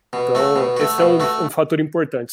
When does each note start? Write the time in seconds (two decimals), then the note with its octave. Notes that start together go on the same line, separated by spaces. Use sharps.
0.13 B2
0.35 A3 F#4
0.56 B2
0.77 A3 F#4
0.98 B2
1.20 A3 F#4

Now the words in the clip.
Então, esse é um, um fator importante.